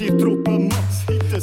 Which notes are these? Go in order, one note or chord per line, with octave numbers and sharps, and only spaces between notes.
C4 C#4 E4 F4 G4 A#4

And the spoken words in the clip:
ihrer Truppe macht.